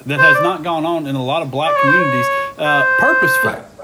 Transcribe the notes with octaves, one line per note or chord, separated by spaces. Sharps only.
C5
D5
D5
C#5
C5
C#5
C5